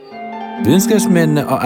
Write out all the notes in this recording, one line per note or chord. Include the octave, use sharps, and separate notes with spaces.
A2 F5
A5
G5
G3 A#3
A5
G2 A5